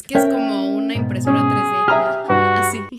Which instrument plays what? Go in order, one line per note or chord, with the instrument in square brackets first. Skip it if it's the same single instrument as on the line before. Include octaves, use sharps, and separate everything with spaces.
[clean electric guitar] C#4 E5 [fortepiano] A#4 C#5 G5
[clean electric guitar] G#2 B2
[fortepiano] C#4 [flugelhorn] G#4
[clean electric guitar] G4 [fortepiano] E5 A#5 F6
[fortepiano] G2 [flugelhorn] F#4